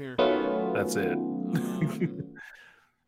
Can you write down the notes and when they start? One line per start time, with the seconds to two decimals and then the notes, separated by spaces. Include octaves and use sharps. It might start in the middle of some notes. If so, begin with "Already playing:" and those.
0.18 D#3 F#3 A3 B3 C#4 F4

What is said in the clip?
here. That's it. Um,